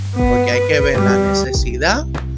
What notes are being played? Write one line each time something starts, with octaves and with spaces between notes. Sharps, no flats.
B3
B4
G3